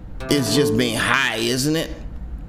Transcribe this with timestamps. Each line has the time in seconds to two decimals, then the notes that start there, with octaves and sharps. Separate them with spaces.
0.20 C3
0.29 E3
0.37 C#3
0.46 D3
0.54 E2